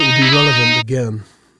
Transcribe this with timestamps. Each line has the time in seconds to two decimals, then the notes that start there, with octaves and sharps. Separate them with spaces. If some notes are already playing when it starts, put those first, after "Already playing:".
Already playing: D#4
0.22 E4
0.32 D#4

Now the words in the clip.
would be relevant again.